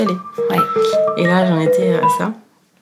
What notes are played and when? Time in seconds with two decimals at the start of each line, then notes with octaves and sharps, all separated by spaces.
0.07 D6
0.38 A#4
0.58 E6
0.76 A4
0.93 D#5
1.07 D6
1.25 A#6
1.42 E5
1.66 B4
1.82 A#4
2.03 B5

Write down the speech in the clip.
aller. Ouais. Et là, j'en étais à ça.